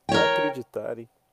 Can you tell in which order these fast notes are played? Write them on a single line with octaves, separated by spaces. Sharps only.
G5 C#5 A#4